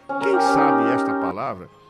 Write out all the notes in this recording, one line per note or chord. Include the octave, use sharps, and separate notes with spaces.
C#4
A#4
G4
C#4
D#4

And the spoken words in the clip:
Quem sabe esta palavra